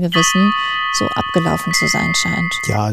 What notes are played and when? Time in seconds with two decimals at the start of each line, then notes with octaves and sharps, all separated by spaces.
0.12 C#6 D#6 A6 B6 F#7 G7
1.71 B6 C7